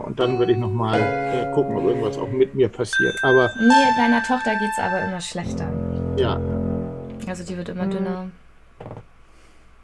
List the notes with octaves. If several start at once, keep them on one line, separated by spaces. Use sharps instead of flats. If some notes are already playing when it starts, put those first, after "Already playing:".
F#4
C#3 B4 F5 G#5
G6
A5
F1
G3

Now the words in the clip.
Und dann würde ich nochmal äh, gucken, ob irgendwas auch mit mir passiert. Aber. Nee, deiner Tochter geht es aber immer schlechter. Ja. Also die wird immer dünner.